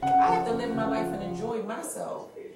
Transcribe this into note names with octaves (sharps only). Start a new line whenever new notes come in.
C#3 F#5
F3
C#3
C#3
F3
F3